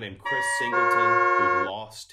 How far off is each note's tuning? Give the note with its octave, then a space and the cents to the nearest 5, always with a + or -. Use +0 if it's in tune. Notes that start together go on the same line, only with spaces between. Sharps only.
C#5 +25 A#5 +40 D6 -25
F4 +40 A#4 +10 C#5 -25